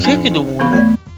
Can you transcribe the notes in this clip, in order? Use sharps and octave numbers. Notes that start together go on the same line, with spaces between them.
D4 D#4 G#5
D#4
E3 B3 A4 F5 B5 C#6
A3 C#5 D5